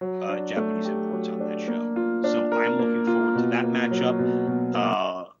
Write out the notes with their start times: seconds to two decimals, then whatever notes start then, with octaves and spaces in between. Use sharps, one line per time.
0.01 F#3
0.29 D4
0.57 A3
0.85 G4
1.12 F#3
1.40 D4
1.68 A#3
1.96 F4
2.24 D4
2.52 A#4
2.79 A#3
3.07 F4
3.35 B2
3.63 A#3
3.91 F#3
4.19 B2
4.47 B2
4.74 A#3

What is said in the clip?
uh, Japanese imports on that show. So I'm looking forward to that matchup. Uh,